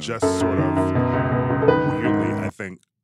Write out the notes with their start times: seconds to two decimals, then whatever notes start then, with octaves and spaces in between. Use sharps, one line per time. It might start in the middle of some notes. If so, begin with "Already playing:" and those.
0.22 F#2 A4
0.41 F#2
0.58 D#3
0.76 F#2
0.95 B2
1.13 C#2
1.32 B2
1.50 C#2
1.62 A4
1.68 D#3 B4
1.86 D#3
2.04 G#2
2.22 G#2